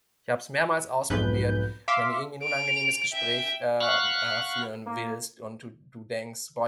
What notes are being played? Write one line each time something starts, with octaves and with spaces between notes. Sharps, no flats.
B1 F2 G#2 B3 B4 G6
E5 F5 C6 D6 E6 B6
D7 F7
E5 G5
F5 F#5 B5 C#6 F6 F#6
A#3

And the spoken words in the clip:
Ich habe es mehrmals ausprobiert wenn du irgendwie ein unangenehmes Gespräch äh, äh, führen willst und du, du denkst, boah,